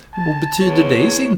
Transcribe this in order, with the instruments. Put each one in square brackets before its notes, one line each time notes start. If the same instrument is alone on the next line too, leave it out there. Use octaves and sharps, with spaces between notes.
[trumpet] A5
[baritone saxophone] E2 [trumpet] C#5